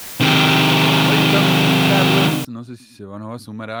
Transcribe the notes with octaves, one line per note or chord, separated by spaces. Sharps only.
C3 D#3